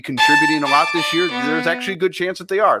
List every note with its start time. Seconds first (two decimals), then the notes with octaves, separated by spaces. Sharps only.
0.17 A5
0.65 A5 D6
0.97 D5
1.31 B3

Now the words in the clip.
contributing a lot this year. There's actually a good chance that they are.